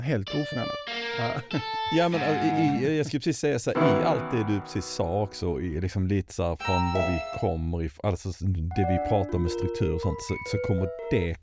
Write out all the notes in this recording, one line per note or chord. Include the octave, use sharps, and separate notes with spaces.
D5
A#3
A4
G#2
B2 D#3 E3 B3 C#4 E4
G5 A#5 E6
E5 F5
F#5
D5
D4
F4
A#4
A#4
B5
C#7
B4
E5
A#4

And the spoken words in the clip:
helt oförändrad. Ja. Men alltså, i, i, jag skulle precis säga så här, i allt det du precis sa också, i liksom lite så här från vad vi kommer ifrån, alltså det vi pratar med struktur och sånt, så, så kommer det